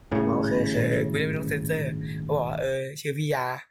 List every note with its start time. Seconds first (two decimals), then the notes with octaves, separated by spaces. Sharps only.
0.11 D#1 G#1 A2 C#3